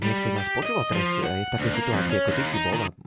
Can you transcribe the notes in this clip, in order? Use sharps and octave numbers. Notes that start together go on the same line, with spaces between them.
G3
G4
D#5
F3
F#5
D2
A#3
F2
C#4
D#2
D#4
D#3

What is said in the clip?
niekto nás počúval teraz je v takej situácii, ako ty si bol a